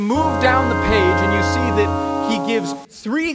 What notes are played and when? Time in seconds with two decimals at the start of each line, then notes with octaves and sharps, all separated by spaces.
0.15 F2 C#3 C#4 D#4 C5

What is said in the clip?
move down the page and you see that he gives three